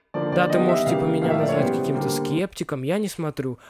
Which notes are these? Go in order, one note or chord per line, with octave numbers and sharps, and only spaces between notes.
D3 F3 A#3 D5
D5
D#3 G3 B3 D#5
E5
C#3 E3 G3 A#3 F5
A2 F3 A#3 F5
E5
D5
C#5
C#3 E3 G3 B3 C5
D3 G3 A#3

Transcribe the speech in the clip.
Да, ты можешь типа меня назвать каким-то скептиком, я не смотрю.